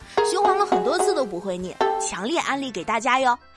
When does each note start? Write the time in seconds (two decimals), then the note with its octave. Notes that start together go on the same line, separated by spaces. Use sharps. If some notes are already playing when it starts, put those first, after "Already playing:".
0.17 G#4 A#4
0.45 F#4 G#4
0.72 F#4 G#4
0.99 F#4 G#4
1.81 G4 A4